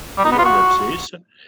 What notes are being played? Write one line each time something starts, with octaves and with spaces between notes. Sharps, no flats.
G3
D#4
B3
F4
F#4